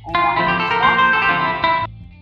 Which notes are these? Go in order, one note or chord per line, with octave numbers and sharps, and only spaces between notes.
F4
D3 F3 C4 E4
G4
A4
A#4
F3 A#3 C5
C5
A4
G4
D3 F3 C4 F4
E4
E4